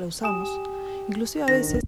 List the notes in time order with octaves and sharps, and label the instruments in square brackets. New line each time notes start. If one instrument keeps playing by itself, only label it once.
[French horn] G4 [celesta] G#5 D#6 E7
[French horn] D#3 [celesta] D4 C5 [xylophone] A#6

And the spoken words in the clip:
la usamos. Inclusive a veces